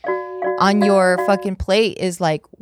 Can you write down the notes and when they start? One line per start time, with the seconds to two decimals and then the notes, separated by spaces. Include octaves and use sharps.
0.04 F#4 D5 F5
0.42 F#4 D5 F5
0.81 F#4 D5 F5
1.18 F#4 D5 F5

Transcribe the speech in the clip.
on your fucking plate is like